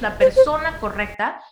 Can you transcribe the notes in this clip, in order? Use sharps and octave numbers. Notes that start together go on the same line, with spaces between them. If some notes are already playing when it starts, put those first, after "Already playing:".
C5
C5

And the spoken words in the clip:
la persona correcta